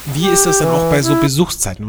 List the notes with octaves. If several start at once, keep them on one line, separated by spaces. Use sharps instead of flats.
G4
G4
E3
E4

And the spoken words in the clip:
Wie ist das dann auch bei so Besuchszeiten?